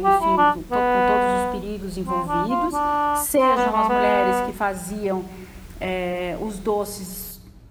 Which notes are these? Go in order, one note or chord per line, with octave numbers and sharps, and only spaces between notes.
G4
E4
D4
B3
C4
D4
F4
D4
C4
B3
A3
B3